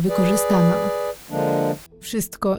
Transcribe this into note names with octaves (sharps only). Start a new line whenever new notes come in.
G#4 B4 D5
D3 F3 G#3 A#3 D4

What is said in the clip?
wykorzystana. Wszystko